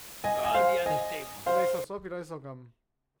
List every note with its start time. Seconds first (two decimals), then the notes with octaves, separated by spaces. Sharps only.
0.24 D#5 G#5
0.44 G#5
0.54 C5 F5
0.86 D#5 G#5
1.46 C5 F5